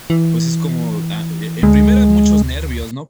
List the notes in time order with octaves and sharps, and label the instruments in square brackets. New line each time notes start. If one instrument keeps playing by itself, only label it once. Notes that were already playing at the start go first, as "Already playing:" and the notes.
[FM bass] E3
[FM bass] D2 [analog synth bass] G#3